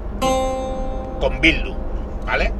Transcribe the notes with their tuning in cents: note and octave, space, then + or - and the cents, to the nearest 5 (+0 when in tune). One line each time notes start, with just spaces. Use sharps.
C4 +0